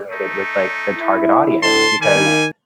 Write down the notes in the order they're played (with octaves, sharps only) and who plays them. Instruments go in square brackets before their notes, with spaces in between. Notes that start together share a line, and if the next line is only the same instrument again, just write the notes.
[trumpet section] A3 D#4
[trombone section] E4
[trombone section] D2 A2 [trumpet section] A5 C6
[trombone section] D#3 [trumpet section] G3 G#5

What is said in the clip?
resonated with like the target audience because Yeah.